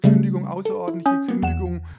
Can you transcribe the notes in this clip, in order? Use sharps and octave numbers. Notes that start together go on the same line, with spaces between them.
C#3 G3 A3
A4
E4
C#4 G#5 D#6 G6
A#3 B3
E2 F#5 E7